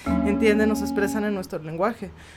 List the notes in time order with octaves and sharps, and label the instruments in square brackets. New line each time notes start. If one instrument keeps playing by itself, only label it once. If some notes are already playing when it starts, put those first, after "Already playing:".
[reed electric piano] D#2 A#3 [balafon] F#3 D4 [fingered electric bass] C#4